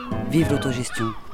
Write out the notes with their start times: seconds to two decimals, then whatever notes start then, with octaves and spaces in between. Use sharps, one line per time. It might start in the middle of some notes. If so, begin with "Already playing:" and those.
Already playing: B3
0.11 A2 G3
0.41 G#2 B3
0.49 A2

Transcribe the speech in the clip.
vive l'autogestion,